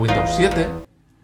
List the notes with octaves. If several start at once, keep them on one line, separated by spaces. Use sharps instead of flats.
A1 E2 D#4 F4
E2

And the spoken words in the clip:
Windows 7.